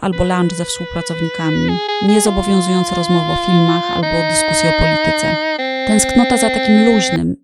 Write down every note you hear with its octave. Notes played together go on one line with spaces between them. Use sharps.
B4
G#4
G#4
G#4
F4
D#4
C4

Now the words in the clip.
albo lunch ze współpracownikami, niezobowiązujące rozmowy o filmach albo dyskusje o polityce. Tęsknota za takim luźnym